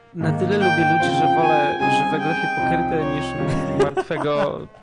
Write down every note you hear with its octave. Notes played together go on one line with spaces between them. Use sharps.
G#2 D#3 A#3
G5
C#3 F3 C4 F4 C5 G5
G#5
C#3 G3 C4 D#4 G#4 G#5
G5
C2 C3 F3 C4 D#4
C#5
F2 D#3 G3 C#4 F4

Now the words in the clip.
Na tyle lubię ludzi, że wolę żywego hipokrytę niż martwego,